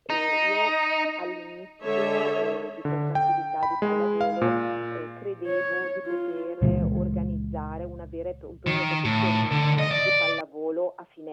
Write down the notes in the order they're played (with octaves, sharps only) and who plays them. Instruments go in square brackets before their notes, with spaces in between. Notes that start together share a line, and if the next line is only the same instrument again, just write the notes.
[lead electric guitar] D#4
[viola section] D3 G#3 A4 C#5 E5
[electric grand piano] D3
G5
B5
G#3
F5
A#2
[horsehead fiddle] C#5
F4
[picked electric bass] C#2 A#2 E3 G#3
[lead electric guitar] D#3
A2
D3
D#5
D5